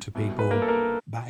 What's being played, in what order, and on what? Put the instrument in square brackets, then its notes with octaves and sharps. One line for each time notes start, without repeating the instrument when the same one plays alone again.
[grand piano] C2 B2
B4
A#3 A#4
A4
A#3 A#4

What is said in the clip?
to people about